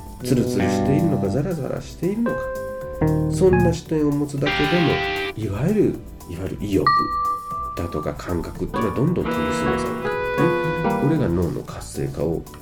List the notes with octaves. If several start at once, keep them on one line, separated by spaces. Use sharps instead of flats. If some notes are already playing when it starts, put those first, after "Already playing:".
B2
G2
C5
D#1 D#3
D2 A#2 G#5
G4 F5
D6
B3 C#5 D5
E3 A#3
F#4 C#5
G#4 B4
F3 B3 C#5
G3 A#3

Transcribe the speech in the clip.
ツルツルしているのかザラザラしているのか。そんな視点を持つだけでもいわゆるいわゆる意欲だとか感覚っていうのはどんどん研ぎ澄まされていってこれが脳の活性化を